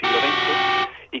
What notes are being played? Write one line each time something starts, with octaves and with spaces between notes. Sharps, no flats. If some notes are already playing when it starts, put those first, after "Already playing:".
F#4 G4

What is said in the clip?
siglo XX y